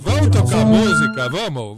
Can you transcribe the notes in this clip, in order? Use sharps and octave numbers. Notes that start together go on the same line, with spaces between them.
G2
B2
A3
F6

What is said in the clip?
Vamos tocar música, vamos?